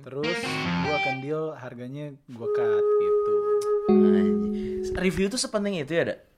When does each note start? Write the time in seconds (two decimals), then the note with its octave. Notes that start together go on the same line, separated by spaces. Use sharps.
0.24 A#3
0.43 C4 F#4
0.64 F2
0.85 G4
2.43 G#4
3.89 G#3 F#4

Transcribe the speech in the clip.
Terus gue akan deal harganya gue cut gitu. Anjir. Review itu sepenting itu ya, Dak?